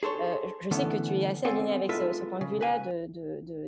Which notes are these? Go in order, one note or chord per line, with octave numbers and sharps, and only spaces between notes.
G#4 A4 C5 C#5
D3 E3 A3 B3 C#4 A4
B3 C4 A4 D5 F5 G#5
G#3 F4 A4 B4 E5
C#3
B4 G#5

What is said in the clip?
euh, je sais que tu es assez aligné avec ce, ce point de vue-là, de